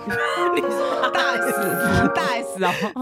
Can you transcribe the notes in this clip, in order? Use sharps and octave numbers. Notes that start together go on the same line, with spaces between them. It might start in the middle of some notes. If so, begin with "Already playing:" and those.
Already playing: A#3 D4
A#4 F#5 G#5
D5
C#5 D#5
F4
C#4 B4 C#5
C5 D5
A#3 E5
C#5 D#5
C#5 F5 G5
G#4
C#4
A#3
G4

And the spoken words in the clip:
你是大 S，大 S 哦。